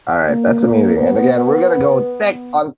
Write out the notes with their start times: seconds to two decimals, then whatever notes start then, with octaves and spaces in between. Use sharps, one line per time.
0.24 A#3
0.60 A#3
0.97 B3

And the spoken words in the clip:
All right. That's amazing. And again, we're gonna go tech on